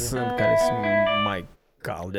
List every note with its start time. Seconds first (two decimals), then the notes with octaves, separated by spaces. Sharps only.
0.16 B3
0.38 E4
0.61 B3
0.83 E4
1.07 D5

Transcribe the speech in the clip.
sunt care sunt mai calde.